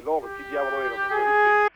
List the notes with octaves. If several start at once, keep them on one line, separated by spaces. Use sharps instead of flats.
G4
G#4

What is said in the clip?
loro, chi diavolo erano questi?